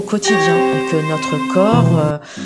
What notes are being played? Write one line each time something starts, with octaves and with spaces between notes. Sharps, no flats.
G4 C#5 G5 A#6
C4 C5
B2 E3 A3